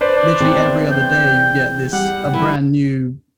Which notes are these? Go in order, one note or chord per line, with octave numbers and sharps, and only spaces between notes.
D4 B4 C5 D5
D4
E2 C4
G5
G3 F#5
E3 E4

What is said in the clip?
literally every other day you get this a brand new